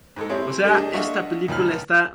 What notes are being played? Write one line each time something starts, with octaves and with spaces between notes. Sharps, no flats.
G#2 G#3 A4
C4 E4 G4 G#4 C#5
G3 A3 D4 G4 G#4 D#5
D4 G#4 A5
D4 F4 D#5 E5 F#5 C#6
C#2 A#2 F3 D#4 B5 F6